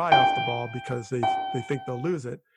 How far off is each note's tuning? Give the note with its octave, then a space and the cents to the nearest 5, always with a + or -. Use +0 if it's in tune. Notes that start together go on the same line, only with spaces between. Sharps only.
G5 +0
G5 -35